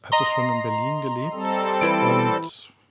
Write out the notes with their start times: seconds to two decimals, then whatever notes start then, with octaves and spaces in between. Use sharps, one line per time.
0.12 D#5 A#5 C6
1.33 G3 C4 A4
1.81 E3 E4 B4 D7